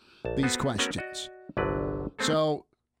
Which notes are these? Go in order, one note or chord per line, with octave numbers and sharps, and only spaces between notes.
A#1 A5
B3 F#4 A4 B4 C5 F#5
A3 B3 C#4 F#4 A#4
F#4 D5 D#5
G1 C2 D3 F#3 B4 D5
A3 B3 C4 G#4 A4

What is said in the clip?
these questions. So